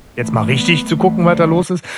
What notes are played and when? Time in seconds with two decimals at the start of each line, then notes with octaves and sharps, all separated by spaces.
0.14 E3 A3
0.50 G3 B3
0.85 E3 A3
1.20 D3 G3